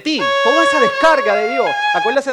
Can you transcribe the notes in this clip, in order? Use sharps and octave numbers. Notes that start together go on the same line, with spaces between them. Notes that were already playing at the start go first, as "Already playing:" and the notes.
C#5
C#5
F5
G#5